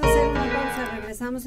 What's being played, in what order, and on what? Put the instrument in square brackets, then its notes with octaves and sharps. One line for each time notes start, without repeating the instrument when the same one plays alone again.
[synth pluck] A1 C#3 D#5 [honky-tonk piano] A#4
[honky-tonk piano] E2
[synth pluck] B4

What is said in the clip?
a hacer una pausa, regresamos